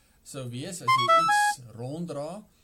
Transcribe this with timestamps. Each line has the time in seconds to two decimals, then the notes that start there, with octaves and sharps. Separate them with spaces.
0.88 C6
0.98 C#6
1.08 E5
1.18 E6
1.29 G#5